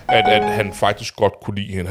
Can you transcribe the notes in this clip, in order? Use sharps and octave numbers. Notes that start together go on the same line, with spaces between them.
F#5
G#3 F#5
G#5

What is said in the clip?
At, at han faktisk godt kunne lide hende.